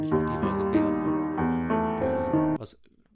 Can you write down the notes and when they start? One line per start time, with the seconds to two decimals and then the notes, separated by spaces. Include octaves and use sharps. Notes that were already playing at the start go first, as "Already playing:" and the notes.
Already playing: D#3
0.12 D#2
0.43 G3
0.74 D#4
1.06 D#3
1.38 E2
1.70 A3
2.01 C4
2.33 D#3